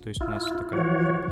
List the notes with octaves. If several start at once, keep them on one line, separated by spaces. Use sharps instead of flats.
E4 F4
E3 F3 F#4 C#5